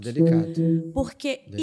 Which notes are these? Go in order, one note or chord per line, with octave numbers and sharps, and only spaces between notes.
E3
E3